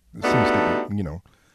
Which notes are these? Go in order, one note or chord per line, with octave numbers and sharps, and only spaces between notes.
A3 B3 D4 D#4 F#4 G4